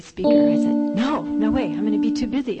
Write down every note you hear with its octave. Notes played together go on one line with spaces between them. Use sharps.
A#3 D4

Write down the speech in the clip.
speaker? I said, no, no way. I'm going to be too busy.